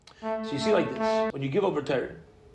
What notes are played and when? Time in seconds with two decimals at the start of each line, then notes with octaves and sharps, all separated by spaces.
0.23 A3
0.61 A3
0.99 A3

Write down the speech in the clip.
So you see like this, when you give over Torah,